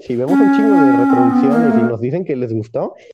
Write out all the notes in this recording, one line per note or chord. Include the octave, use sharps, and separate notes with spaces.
C#4
C4
B3
A#3
A3